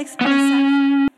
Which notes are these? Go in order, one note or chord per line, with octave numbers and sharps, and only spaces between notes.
B3
C#4